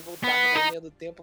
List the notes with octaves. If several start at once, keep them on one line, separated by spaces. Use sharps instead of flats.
B3
D#4